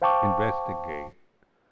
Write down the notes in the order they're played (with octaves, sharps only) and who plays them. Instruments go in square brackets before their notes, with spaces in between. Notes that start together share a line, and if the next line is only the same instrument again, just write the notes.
[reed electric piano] C5 F5 G5 A5 C#6 D6